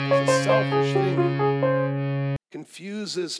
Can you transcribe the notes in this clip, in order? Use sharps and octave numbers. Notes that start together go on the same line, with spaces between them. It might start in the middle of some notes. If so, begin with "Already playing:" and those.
Already playing: C#3
C#5
C5
C5
G#4
G4
F4
G#4
C5